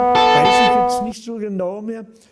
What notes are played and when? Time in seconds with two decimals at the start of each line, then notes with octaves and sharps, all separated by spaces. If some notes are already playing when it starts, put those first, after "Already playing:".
Already playing: B3
0.15 A4
0.45 A4